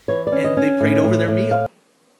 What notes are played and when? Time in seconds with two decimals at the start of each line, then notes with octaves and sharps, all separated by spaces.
0.08 E3 C#5
0.27 D5
0.32 C#4
0.44 D#5
0.57 C#4
0.81 A2
1.04 A2
1.28 A2
1.51 F5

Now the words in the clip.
and they prayed over their meal.